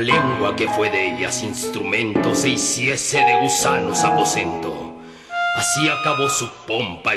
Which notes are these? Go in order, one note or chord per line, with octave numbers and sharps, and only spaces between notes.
F2 A2 C6 G6
D#5 G#5
B2
A4
C#3 F3 G3 A3 C#4 D4
G4 A#4 F#5 G#5
F2 A#3 C4
G1 D#2 E3 A#3 F#5 G#5
E2
F5
D#6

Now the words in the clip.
lengua que fue de ellas instrumento se hiciese de gusanos aposento. Así acabó su pompa